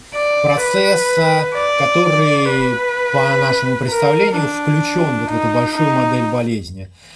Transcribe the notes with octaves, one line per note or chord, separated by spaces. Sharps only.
D5
B4
D5
B4
A#4
D4
D#4
D#4